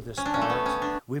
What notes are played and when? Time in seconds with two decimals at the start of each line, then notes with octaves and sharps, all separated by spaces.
0.17 C#4
0.26 D4
0.34 C#4
0.41 A3
0.50 B3
0.66 C#4
0.82 D4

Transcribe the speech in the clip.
this part. We